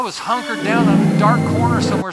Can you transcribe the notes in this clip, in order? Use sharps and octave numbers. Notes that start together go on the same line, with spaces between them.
D4 C#6 F#6 A6 C#7
E3 F#3 G3 A3 C#4
D#3 C4 C7
G2 B2 D#3 F3
F#3 A#3 C4 D#4 A4 B4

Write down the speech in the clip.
was hunkered down on a dark corner somewhere